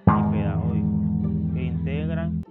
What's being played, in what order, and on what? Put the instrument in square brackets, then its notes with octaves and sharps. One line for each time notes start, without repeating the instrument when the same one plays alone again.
[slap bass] E2 G#2 D#3 G#3